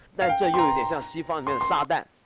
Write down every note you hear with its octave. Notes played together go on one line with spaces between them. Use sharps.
F5
G5
G5
C6
A#5
C6
C6